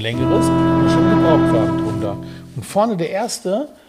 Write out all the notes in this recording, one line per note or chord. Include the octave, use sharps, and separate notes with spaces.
F1 E4